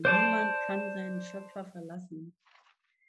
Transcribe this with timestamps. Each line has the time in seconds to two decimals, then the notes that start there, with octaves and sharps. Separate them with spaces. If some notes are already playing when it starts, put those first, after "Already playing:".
0.05 C5 D5 A5